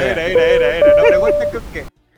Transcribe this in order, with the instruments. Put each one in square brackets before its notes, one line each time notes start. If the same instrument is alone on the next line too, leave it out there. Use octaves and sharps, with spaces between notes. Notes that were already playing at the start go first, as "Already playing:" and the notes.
[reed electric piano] B4
D5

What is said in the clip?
Era, era, era, era. No pregunten con qué.